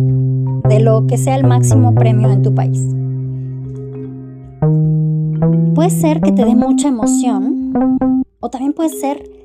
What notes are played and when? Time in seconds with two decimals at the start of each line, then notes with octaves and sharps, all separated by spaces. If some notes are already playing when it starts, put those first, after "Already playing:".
Already playing: C3
0.65 C3
1.44 B2
1.71 A2
1.97 B2
2.24 C3
4.62 D#3
5.42 E3
6.23 G3
6.42 A3
6.62 C4
7.02 C4
7.75 B3
7.81 C4
8.01 C4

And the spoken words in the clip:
de lo que sea el máximo premio en tu país. Puede ser que te dé mucha emoción o también puede ser